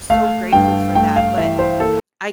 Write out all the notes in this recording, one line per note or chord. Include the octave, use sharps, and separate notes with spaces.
A3 F5
G2 G5
A3 G5
F5
E3 E5
C5
A#3 A4